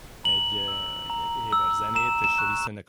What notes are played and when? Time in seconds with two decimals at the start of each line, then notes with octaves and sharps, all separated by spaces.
0.24 A#5 F#7
0.68 E6
1.10 A#5
1.53 E6
1.95 A#5 E7
2.24 E7
2.38 C#6 F#6